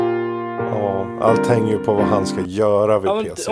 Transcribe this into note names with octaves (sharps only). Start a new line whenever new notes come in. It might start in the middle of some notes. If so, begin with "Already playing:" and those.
Already playing: A#2 A#3 F4 G4
A#2 A#3 G4
D3 G3 C4 F4 A#4
D3 G3 C4 F4